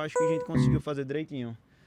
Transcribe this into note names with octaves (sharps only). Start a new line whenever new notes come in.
B4
C#2 B2